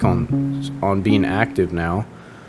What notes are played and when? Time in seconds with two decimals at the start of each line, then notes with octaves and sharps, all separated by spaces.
0.02 F1 C3 A#3
0.30 C#3 C#4
1.09 C#4